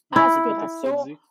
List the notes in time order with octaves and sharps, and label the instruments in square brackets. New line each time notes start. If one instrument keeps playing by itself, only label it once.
[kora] E4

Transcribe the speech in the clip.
inspiration